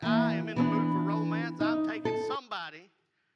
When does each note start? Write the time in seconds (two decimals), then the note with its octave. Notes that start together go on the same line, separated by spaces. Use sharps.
0.02 E3 A#3
0.56 E3 B3 D4
1.60 D#4
2.05 A4